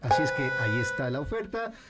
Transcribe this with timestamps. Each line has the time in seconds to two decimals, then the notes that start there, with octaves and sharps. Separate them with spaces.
0.11 B4 C5 G#5